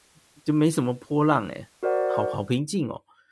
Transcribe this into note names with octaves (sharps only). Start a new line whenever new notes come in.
F#4 A#4 C5 D5 F#5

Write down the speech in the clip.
就没什么波浪诶，好好平静哦。